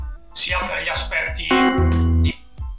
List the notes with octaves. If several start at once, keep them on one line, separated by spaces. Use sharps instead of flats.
C4 F#4
E2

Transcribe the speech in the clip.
sia per gli aspetti di